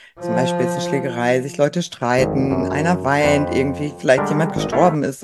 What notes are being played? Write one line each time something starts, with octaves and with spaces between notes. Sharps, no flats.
F3
G#1 F2
F#2
F2 B4 C5 A5
D3 G3 G#3 D4 A#4
G#1 D#5
A3 E4 C#5 E5 F5 A5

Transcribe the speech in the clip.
zum Beispiel jetzt eine Schlägerei, sich Leute streiten, einer weint, irgendwie vielleicht jemand gestorben ist